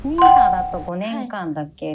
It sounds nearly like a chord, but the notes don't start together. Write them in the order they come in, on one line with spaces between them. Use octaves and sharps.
C6 F#5 G5